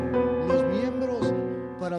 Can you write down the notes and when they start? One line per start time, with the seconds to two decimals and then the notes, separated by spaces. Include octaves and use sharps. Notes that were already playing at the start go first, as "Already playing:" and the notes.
Already playing: E2 B2 F#3 C4 C5
0.14 B3 B4
0.50 C4 C5
1.21 B2 F#3 C4 C5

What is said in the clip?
los miembros, para